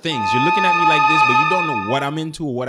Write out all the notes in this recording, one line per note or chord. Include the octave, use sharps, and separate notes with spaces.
A5 D#6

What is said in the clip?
things. You're looking at me like this, but you don't know what I'm into or what